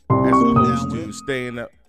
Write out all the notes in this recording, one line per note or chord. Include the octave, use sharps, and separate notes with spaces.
C2 C6
C3
C#6
A#3
F1 D#6